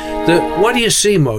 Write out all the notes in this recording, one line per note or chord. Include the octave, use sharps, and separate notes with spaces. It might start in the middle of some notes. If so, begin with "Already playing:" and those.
Already playing: A#3 D#4 G#4